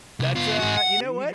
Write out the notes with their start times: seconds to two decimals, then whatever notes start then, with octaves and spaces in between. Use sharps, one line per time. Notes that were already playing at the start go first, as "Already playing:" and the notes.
0.20 C2
0.36 B3 F4
0.59 G#2 F#4
0.77 F#5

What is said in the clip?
That's uh you know There what?